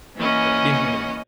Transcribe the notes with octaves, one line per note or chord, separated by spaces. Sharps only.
E3 A#3 C#4 D#5 F#5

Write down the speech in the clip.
的练习文的